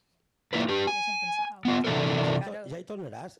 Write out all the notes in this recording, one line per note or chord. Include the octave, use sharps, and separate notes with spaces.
A#3 E4 F4 B4
G4 B4
G#5
B3 F4
C3 E3 C4 D4 A4 A#4